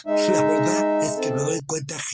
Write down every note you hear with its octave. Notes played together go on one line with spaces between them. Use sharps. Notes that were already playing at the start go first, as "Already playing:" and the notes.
G#3 D#4 E5
C4 A4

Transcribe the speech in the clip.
la verdad es que me doy cuenta